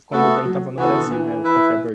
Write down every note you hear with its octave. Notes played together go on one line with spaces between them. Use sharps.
A3 B3 F#4 A4
F#3
E3 B3 F#4 A4
D3
E3
E3
E4 B4 E5